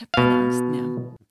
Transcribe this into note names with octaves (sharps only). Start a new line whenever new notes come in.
B2 F5